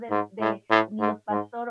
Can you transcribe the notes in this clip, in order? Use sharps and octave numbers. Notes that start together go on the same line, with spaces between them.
G#2
A2
A2
G#2
G#2